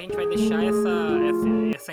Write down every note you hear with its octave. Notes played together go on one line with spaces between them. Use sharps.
G#4
A3
G#4
F#4
F4
A3